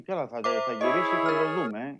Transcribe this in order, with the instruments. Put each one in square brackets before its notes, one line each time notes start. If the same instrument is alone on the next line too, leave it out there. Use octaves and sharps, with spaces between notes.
[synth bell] C5 E5 D6
[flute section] E4 [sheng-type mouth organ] G#4 C#5 [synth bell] D#5
[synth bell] A#4 F6